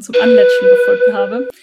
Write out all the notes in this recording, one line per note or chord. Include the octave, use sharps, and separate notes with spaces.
B4